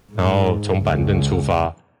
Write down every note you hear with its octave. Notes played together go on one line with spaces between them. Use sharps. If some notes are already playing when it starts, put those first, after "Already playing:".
G#2
C#2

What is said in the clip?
然后从板凳出发，